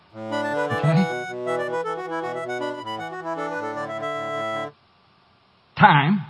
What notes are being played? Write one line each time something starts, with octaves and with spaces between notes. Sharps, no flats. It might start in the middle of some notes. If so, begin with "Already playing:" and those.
A2
D4 B5
A5
D3
B4
E3 D5
E5
E3
F#5
B2
B2
E3 E5
D5
E3
B4
E3 A4
F#4
E3
E4
B2 F#4
E5
B2
F#5
D4 B5
B5
A2
B5
E3 F#5
F#4
E3
E4
D4 A4
B4
A2
A4
D3 D5
E5
D3
E5
A2
A2
D3